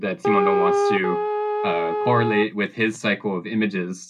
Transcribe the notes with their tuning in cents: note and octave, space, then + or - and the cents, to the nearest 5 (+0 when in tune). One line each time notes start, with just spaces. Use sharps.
G#4 -45
G#4 +20